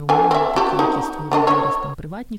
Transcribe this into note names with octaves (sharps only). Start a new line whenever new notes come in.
D3 G#5
C4 E5
F#4 G4
D#4
D3 D4 D#5
C#5